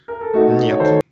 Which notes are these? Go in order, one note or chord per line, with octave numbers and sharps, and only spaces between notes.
A#4
A4
A3 D#4 F#4
C#5
D#3 A4 C5